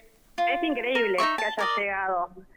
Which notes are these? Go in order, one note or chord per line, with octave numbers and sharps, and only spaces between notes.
F4
A#4
D#4 A#4 E5 C#6
A5
A#4 D5 D#5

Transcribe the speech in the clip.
es, increíble que haya llegado.